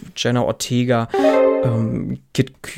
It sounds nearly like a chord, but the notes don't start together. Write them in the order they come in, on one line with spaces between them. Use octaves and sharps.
G4 C#4 D#5 A4 C5